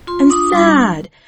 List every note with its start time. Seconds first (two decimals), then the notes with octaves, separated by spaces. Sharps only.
0.07 F4 C6
0.30 D4 D#6
0.52 G3 D6